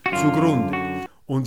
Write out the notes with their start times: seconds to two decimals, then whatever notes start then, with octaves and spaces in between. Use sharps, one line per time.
0.06 F#4
0.12 F#2 D3 F4
0.73 F#4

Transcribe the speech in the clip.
zugrunde. Und